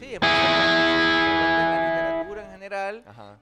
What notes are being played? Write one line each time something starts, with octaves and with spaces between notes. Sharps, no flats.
E4 G#4